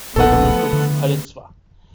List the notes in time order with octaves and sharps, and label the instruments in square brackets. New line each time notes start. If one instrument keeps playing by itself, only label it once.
[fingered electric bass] E1 B1 A#2 [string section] F3 A3 B3 [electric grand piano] A4 F#5
[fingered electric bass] D3